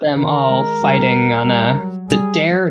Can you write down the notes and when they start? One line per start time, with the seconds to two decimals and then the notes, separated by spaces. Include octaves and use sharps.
0.17 D#3 A#4
0.49 G#3
0.81 G3
1.46 G3
1.77 F#3
2.08 G3 G#4